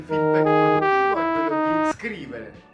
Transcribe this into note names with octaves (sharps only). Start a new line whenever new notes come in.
D#3 A#4
G#4
G4
E4
D#4